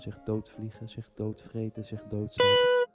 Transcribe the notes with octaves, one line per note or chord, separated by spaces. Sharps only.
B4